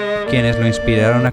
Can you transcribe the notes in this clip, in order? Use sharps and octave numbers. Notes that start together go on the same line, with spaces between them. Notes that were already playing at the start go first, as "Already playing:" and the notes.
Already playing: G#3 D#5
A#3 D5
A#3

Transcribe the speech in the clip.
quienes lo inspiraron a